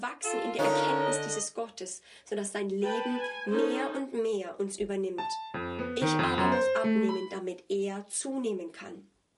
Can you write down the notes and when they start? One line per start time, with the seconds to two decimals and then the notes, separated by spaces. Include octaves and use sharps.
0.24 F4 A4
0.58 D3 C#4 D#4 A#4
0.99 D#5
2.81 B4 G5 A5 B5
3.17 G#5
3.49 C#4 D#4 A4 C5
5.18 A5
5.54 F2
5.79 B3
6.02 D#3
6.19 F2
6.38 F#2
6.52 C5
6.84 A3
7.09 B5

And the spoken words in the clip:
wachsen in der Erkenntnis dieses Gottes, sodass sein Leben mehr und mehr uns übernimmt. Ich aber muss abnehmen, damit er zunehmen kann.